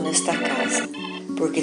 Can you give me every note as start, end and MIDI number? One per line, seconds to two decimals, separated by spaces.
0.05 0.29 85
0.32 0.85 58
0.32 0.85 71
0.32 0.85 74
0.32 0.85 76
0.32 0.85 78
0.32 0.85 81
0.94 1.18 81
0.94 1.18 84